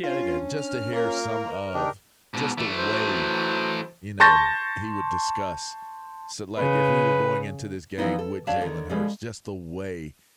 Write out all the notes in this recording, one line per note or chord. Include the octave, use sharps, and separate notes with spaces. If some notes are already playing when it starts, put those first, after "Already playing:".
C#4 D4 F4
F6
A#3 F4 A#4
E4
B4
C#3 D4 D#4 G4
G#2 B2
E3 A3
F#3 C5
A5 C6 C#6 G6 A6 A#6
C#3 B4
E3 F3 G3 B3 D#4 E4
A4
D4 C#5 D5 E5 F5 A5
D3 D#3 C#5
B2 D3 F3 G3 G#3